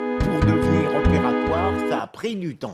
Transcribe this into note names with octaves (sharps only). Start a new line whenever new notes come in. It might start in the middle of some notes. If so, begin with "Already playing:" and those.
Already playing: B3 D#4 G#4
D3
G#2
F#2
F2
F2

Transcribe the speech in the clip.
pour devenir opératoire, ça a pris du temps.